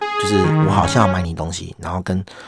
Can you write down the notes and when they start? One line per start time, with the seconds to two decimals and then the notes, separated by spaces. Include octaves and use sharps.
0.01 G#4
0.44 D#3
0.68 G2
0.83 C#4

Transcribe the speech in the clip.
就是我好像要买你东西，然后跟